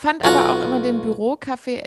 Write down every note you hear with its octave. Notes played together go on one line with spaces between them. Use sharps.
B1 F4 F#4 F#5 A#5 C#6